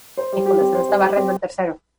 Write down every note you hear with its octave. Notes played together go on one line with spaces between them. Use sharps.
C5
G3
G4
C4
C5
G3
G4
C4